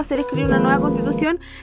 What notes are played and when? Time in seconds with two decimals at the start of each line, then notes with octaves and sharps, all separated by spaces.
0.15 B4
0.34 D#3
0.49 F3 G#3 A#3 B3 G#4 B4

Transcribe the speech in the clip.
a ser escribir una nueva constitución